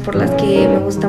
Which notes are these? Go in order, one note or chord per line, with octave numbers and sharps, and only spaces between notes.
B2 A3 C#4 E4 A4
F#3 A3 D#4 G#4 B4